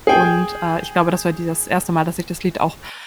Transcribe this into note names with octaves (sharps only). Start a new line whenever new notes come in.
G#4 G5